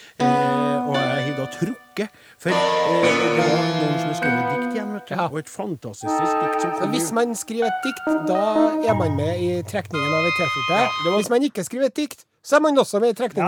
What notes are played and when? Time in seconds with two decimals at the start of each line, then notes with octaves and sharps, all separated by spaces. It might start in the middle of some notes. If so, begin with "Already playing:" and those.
0.20 B3
0.94 D5 F#5
2.48 F2 A#4 D5
3.03 A#2 B3 C#4 C#7 D7
3.39 E3 F3 F4 F5
4.22 B3 F#6 G6 C#7
6.02 D#4 A4 G5
7.62 F#5
7.83 F6
8.07 D#4
8.35 D#5
8.56 D#4
8.88 G2 A#2
9.94 D5 C6 D#6 F6